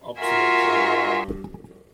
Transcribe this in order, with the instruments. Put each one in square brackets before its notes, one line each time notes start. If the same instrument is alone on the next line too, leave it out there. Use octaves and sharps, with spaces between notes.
[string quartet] F4 F#4 A#4 E5 G#5